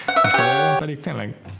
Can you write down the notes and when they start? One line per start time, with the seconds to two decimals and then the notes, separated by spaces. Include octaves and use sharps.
0.08 F#5
0.16 E5
0.24 F#5
0.34 G4 C#5